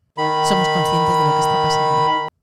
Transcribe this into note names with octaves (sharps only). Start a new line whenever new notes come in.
D#3 B5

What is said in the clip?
somos conscientes de lo que está pasando,